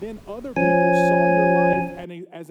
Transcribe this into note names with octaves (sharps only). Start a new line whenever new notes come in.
F3 C#4 G#5